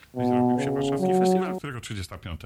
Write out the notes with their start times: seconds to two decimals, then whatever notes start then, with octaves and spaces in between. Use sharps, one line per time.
0.16 B2
0.58 C#3
0.99 F#3